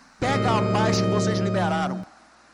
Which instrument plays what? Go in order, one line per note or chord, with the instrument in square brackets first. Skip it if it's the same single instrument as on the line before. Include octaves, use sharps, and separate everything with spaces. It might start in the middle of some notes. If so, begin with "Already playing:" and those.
[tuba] C2 [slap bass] A2 [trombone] F#3 [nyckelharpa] D#5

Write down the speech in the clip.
pega a paz que vocês liberaram.